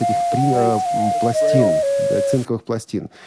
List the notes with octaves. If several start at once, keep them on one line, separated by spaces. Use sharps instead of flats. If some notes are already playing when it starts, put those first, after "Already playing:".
Already playing: F5
F#5
F5
D#5
C#5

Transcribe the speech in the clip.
этих при, э, пластин, да, цинковых пластин.